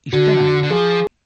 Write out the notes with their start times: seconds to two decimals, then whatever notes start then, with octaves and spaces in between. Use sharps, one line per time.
0.13 D3 F#4
0.63 D3
0.70 F3 G#4